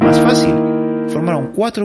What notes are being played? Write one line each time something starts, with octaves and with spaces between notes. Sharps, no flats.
D#3 A#3 E4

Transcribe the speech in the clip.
más fácil, formaron cuatro